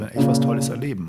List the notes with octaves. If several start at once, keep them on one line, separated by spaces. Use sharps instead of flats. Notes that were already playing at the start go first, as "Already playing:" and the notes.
A#2 C#3 A#3